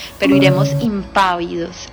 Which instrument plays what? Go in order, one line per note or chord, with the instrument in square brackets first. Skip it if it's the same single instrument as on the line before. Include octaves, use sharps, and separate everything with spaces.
[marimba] C#4
C#3
D3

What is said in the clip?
pero iremos impávidos,